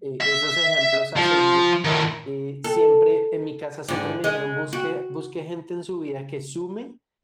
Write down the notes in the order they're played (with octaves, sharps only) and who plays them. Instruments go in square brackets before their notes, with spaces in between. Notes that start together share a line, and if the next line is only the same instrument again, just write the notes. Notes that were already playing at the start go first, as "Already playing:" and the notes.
[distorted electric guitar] E5
F3
A2 D#3
[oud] A4
G#2 D3
G#3
F#4